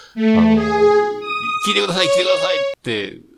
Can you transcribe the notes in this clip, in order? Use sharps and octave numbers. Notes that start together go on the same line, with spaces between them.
A3
G#4
D#6
C#5